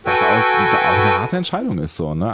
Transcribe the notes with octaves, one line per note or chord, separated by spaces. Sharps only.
F#4 A4 B4 G5 G#5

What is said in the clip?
Was auch, auch eine harte Entscheidung ist, so, ne?